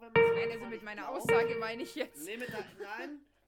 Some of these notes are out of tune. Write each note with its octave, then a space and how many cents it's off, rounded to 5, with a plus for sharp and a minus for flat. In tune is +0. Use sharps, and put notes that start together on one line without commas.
A#4 -15
A#4 -15